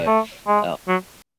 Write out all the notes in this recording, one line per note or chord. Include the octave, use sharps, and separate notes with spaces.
A3
G#3
F#3